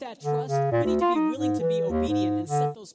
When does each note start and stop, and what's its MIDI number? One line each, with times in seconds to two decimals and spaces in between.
0.23 0.41 50
0.46 0.67 49
0.72 0.84 46
0.84 1.00 38
1.01 1.10 65
1.15 1.30 63
1.37 1.58 44
1.59 1.89 52
1.90 2.04 39
2.09 2.41 44
2.48 2.66 50